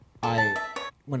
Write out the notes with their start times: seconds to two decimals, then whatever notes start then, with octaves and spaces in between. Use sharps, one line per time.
0.23 A4
0.38 A5
0.56 E5
0.76 C#5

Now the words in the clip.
I, when